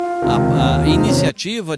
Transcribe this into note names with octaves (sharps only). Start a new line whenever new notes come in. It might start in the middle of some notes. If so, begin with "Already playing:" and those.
Already playing: F4
C#2 C3 D#3
D#2 C#3 F3
F2 C3 D#3 D#4
C4
C#4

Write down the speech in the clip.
a, a, iniciativa